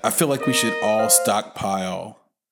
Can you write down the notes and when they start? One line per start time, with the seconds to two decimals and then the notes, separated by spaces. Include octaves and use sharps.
0.41 A#4 D#5
0.99 C5 F5